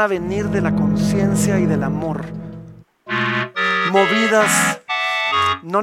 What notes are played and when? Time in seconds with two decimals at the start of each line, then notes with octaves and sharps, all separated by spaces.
0.17 G#1 A#2 E3 G#3
3.08 B2 G#3 A3 F4
3.56 F#3 G4 A#4 D#6 A6
3.95 G#4 A4 C#5 E5
4.39 E3 F#3 G#3 B3 C#4
4.89 E5 F#5 A5 D6
5.31 F#2 G#4 A#5 C#6 D#6